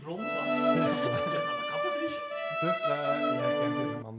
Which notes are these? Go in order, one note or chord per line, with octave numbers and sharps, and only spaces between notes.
D3 B3 D4 E5
D5
E5
D3 B3 D4 E5
D5